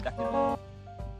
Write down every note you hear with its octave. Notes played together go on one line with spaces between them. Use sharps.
A#3 C#5
C#4 C#5